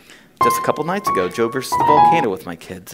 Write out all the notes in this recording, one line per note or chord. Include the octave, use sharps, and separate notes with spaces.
C6
C#6
B5
A#5
B5
G#5